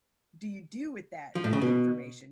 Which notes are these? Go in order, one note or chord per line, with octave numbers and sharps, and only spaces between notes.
F3
A2
C#3
B2